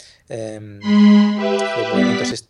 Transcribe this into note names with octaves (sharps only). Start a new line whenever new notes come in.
G#3 B5 C6
G4 B4 E5
G3 B3 D5 B6